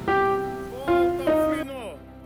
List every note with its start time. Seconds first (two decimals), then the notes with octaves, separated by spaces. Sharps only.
0.08 G4
0.88 F4
1.27 D#4